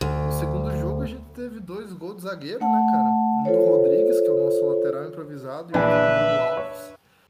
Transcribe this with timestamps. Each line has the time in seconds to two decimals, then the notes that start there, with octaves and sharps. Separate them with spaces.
0.01 D2
2.60 A3 F#5 A5
3.45 F4 A4 C5 C#5
5.74 A#1 E3 D4 B4 E5 G#5
6.57 C#5